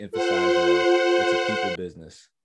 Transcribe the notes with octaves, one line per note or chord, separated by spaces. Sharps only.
F4 A4 C5 F#5